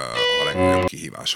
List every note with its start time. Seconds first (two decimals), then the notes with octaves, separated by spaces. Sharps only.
0.15 B4
0.56 F#2